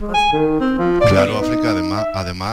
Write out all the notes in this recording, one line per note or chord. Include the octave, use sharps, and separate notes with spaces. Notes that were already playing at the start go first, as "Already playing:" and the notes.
G#3
G#5
D#3
C4
F3
D5
B3
D#4
E5